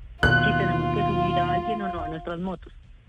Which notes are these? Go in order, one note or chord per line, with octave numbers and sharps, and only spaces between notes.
D#2 B2 F4 F#6